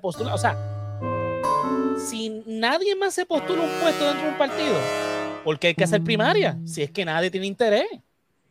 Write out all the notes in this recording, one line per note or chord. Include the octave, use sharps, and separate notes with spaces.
G#2 D4
E2 C5
D3 G#3 C#5 D5 B5 C6
F#2 C4 A4
D#3 F#3
G#2 F3 D#4 D5 E5
E3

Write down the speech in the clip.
postula, o sea, si nadie más se postula un puesto dentro de un partido, ¿por qué hay que hacer primaria? Si es que nadie tiene interés.